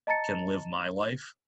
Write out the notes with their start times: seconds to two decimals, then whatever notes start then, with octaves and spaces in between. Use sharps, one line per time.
0.07 D#5 A5 A#5 A6 C#7